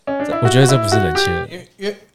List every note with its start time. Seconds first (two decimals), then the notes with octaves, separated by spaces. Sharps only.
0.07 C#4
0.20 D4
0.32 E4
0.45 F#4
0.63 F#4
0.69 E4
0.92 F#4
1.15 G4